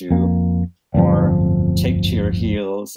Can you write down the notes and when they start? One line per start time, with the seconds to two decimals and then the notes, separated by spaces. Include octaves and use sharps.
0.11 F2 A#3
0.95 D1 G1 F2 F3